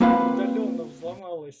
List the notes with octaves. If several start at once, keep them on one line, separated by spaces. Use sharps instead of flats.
A#3 C4 F4 B4 F5 F#5